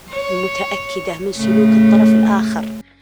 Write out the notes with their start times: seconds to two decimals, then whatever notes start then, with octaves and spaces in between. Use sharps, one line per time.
0.10 C#5
1.36 A2 C#3 A3